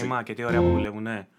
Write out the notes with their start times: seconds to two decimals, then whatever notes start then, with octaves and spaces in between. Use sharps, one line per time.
0.48 F2 C3 F3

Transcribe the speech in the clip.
κλίμα και τι ωραία που δουλεύουν, ναι.